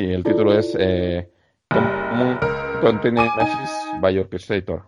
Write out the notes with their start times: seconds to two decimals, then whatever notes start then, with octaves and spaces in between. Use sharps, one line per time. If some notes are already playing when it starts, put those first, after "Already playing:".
0.25 E4 F4 A4 D5
1.71 F#1 G3
2.42 C#2 A#4
3.17 G#5 D6 D#7
3.40 D#4 G#5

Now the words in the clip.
Y el título es eh, cómo Container Messages by Orchestrator.